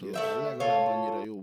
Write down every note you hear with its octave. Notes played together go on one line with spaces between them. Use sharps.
A3 E5 G5
F4 A4 C#5